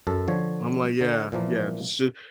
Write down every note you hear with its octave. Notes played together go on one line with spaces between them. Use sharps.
F#2 A4
D3 F3 C#5
D3
A#2 E3 F3 A#3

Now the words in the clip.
I'm like, "Yeah, yeah." Sh-